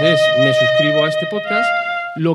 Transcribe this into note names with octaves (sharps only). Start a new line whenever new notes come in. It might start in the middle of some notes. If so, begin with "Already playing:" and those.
Already playing: D#5
F5